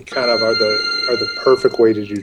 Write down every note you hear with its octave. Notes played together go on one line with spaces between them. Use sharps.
F6 C7